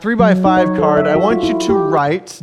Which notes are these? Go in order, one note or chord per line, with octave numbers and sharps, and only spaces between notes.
F#3
D#4
C#5
A4
E5
F#4
F4
E4
G4